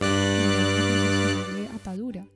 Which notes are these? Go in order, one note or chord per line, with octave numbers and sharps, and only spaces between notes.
G2 D5 F#6